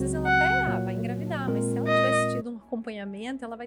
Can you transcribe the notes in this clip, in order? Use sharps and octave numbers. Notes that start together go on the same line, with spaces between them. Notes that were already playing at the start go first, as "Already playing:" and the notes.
Already playing: C#2 C#3 F#3 C4 F#4
F#5
A#2 F#3 A#3
A#2 G#3 C4 F4 A#4
D#5